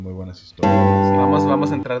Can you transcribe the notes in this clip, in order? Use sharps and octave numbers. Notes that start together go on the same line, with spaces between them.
G2